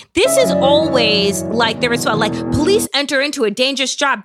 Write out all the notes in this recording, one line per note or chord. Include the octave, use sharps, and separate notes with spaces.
C#3 E5
D#5
F#2
D5
E3 D#5
G#1
C#5
C#3 D5
F#2
E3
G#1
B2
E2
E1
E1
B2
E2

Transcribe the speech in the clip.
This is always like the response, like police enter into a dangerous job.